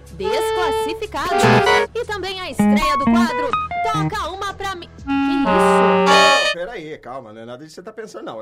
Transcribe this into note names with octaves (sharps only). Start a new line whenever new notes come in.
A4
G4 G#4 F5
B2 G#3 A3
G#3 A#4 C#5 F#5 B5
G#3
C#6
A#3
B4
D#6
F5
D#3
C#4
F#3 G#3 G4
C#4 D5 D#5